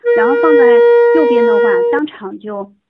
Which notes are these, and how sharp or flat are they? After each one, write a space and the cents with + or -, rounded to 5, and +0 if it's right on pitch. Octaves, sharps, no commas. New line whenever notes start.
A#4 +30